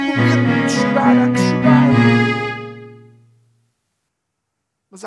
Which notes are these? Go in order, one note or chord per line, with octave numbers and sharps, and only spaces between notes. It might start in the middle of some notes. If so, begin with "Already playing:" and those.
Already playing: C#4
A#2 G#3 B3
D#3 A#3 C#4
C#3 G#3 B3
B2 G#3 B3
B2 F#3 B3
C#3 G#3 B3 C#4
A#2 A#3 G#4